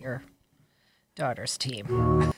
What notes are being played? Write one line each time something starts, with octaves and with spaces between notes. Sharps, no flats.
D#2 A#2 F#4